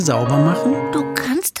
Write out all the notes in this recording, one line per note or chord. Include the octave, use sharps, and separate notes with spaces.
C#3
D#5
C#3 C#5
D#5
A#3
C#3
C#3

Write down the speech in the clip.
sauber machen? Du kannst